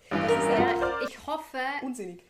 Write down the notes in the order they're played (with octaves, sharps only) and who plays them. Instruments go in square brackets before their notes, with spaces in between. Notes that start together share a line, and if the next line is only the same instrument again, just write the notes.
[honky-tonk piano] A1 G2 E3
[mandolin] C#4 A#4
[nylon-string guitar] F4 F#5
[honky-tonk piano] C5 D5 F6